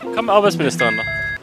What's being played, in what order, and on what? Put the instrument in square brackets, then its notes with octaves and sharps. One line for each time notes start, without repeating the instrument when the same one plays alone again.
[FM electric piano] C4 F4 A#4
E3 F3 B3
[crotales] G#6 C7
[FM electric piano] G#1 C#2 E5